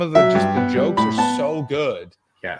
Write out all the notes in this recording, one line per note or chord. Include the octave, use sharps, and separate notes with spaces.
F#3 E5
G2
B3
G3
A2 B5
B3 A5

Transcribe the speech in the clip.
of the just the jokes are so good Yeah.